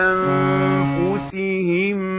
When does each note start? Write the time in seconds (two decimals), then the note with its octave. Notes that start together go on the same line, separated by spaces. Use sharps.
0.22 C#3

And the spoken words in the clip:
لأنفسهم